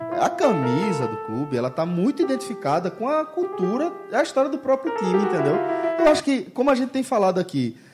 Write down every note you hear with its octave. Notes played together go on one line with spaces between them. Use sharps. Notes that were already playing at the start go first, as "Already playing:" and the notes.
Already playing: E4
F4
A4
A#4
A4
A4
G4
G4
G#4
G4
A#4
A4
G#4
G4
F#4
E4
F4
E4
E4
F#4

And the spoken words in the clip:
a camisa do clube, ela tá muito identificada com a cultura, a história do próprio time, entendeu? Eu acho que, como a gente tem falado aqui,